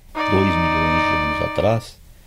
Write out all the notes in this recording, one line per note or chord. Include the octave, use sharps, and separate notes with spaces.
D#4 D5